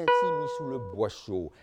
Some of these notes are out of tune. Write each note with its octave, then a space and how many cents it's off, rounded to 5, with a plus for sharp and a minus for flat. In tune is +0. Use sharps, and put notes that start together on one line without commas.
B4 -20